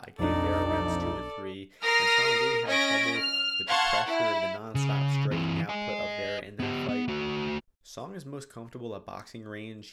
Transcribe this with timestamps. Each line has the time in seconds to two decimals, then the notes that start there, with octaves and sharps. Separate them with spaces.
0.19 B1 F2 D4 D#4 A4 D5
1.83 A#4 D#6 F6 A#6 C7
2.67 C#4 D#5 G#6 A#6 B6 D7
3.16 F6
3.68 F5 F#5 A5 C6 C#6 G#6
4.06 E4
4.75 C#3
5.31 E3 C4
5.69 D#5 G#5
6.60 B3 G4
6.89 B3
7.08 A3 F#4